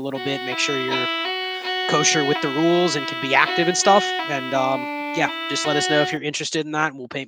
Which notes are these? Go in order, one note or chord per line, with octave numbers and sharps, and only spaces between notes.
F#4
E4
E4
F#4
F#4
E4
F#4
F#4
E4
D4
E4
F#4